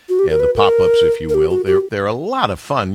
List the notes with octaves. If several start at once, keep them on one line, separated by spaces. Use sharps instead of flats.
F#4
G4
A#4
B4
A#4
A#4
G4
F#4
G4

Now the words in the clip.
and the pop-ups, if you will. They're they're a lot of fun.